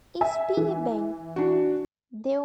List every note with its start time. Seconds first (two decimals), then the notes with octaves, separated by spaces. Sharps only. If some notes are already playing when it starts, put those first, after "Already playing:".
0.21 E5 G#5
0.57 E3
1.36 D4 F#4